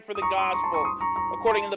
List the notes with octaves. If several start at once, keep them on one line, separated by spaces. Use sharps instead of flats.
D#6
A#5 C#6
C6 D#6
A#5 C#6
A5 C6
A#5 C#6
C6 D#6
A#5 C#6
A#5 C#6
A5 C6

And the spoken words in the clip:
for the gospel according to the